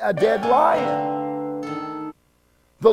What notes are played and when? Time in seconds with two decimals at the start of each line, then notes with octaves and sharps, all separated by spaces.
0.17 C#4 D5 F#5 G5
0.43 C3 A3 G#5
0.74 D3 C4 D4 B4 F5 A#5
1.63 D#3 A4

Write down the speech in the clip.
a dead lion. The